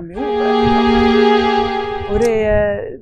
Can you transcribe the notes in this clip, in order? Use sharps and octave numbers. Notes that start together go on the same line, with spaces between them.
A#3 G4 G#4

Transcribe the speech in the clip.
morötter. Och det,